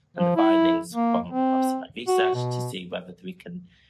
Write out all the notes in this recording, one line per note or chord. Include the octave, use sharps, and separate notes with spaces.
F3
E4
A#3
C4
F#4
B2